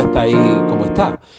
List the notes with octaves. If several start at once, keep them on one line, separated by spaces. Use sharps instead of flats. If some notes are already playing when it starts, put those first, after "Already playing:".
Already playing: F#3 A#3 D4 F4
D3 F3 A#3 D#4 F#4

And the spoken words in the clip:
está ahí como está.